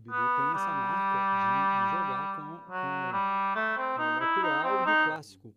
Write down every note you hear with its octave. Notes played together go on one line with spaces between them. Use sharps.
B3
G3
F#3
G3
A3
C4
D#4
E4
D#4
C4
D#4